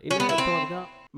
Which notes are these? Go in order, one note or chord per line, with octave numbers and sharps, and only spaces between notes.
C#4
B3
E4
C4